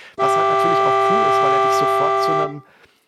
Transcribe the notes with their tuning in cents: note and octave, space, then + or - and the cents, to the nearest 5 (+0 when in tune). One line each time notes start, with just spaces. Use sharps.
G4 +0 E5 +25